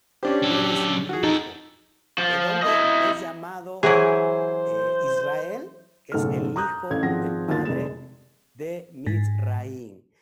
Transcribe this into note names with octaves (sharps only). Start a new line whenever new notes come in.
C#4 D4 G4 C5
F#3 A4
F#4 G#4
F2 D#4 A4
F3
E4 D#5
E3 F#3 E4 G#4 A#4 C5
F#1 B1 G#2 A3 A4 F6
A#5 D#6 F#6 G6
A1 A4 F5 G#6
G#1 F3 C4 G#4 F#5 A#6
G1 D#2 D#3 A#3 F4 A6
F1 C2 G#3 E7
G#2